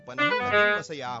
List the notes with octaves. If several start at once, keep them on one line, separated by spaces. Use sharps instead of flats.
D4
B4
B3
G#3